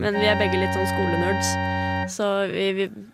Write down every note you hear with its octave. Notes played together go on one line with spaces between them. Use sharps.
F#2 C#4 G5 A#5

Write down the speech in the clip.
Men vi er begge litt sånn skolenerds, så vi, vi,